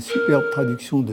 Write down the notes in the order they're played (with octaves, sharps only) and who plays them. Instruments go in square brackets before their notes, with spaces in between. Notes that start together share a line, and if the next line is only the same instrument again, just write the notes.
[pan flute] A#4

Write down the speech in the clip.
superbe traduction de